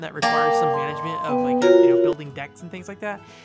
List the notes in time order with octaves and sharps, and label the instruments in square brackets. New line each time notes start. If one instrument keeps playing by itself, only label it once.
[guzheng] A#3 D5 [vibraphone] G5 A5
[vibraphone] A5 C6
B3 B4 G5
[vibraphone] F4 F#4 C#5 [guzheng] A#4